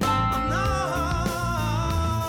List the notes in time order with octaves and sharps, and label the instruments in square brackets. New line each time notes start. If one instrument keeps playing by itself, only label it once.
[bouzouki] C4 [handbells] A5 E6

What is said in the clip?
она.